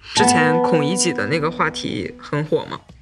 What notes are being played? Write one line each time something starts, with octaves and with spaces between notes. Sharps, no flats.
B3 A5